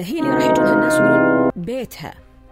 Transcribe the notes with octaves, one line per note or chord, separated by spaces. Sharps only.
D2 C3 E3 C#4 D#4
D#4 F4
E2 C3 E3 G3